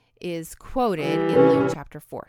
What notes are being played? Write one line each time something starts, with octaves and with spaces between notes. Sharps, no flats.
E3 G3
C3 C#4 B4